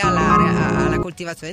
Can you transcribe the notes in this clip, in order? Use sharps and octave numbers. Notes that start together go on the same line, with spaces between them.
A#1 D#6
G#3 C#6
C6 D#6
A#1
A#1
A#1